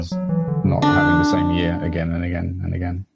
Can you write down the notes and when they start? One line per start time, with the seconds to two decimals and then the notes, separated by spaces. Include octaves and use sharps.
0.12 F#3
0.29 E3
0.48 D3
0.65 C#3
0.78 C#3
0.82 D3 D4